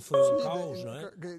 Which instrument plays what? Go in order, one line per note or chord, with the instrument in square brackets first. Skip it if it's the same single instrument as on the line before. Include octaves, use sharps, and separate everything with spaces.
[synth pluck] C#5